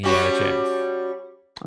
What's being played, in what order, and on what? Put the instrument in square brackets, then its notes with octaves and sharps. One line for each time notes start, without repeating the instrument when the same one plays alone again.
[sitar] G3 C#4 F#4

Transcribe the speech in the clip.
he had a chance. I